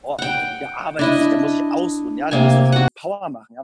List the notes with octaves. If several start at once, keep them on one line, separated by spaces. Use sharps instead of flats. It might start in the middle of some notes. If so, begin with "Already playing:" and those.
F#5 G5
D4 E4 D#5
C3 A#3 G#5
F#4 F#5